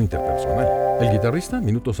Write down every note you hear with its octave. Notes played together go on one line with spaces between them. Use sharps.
C3 D5 F5 G5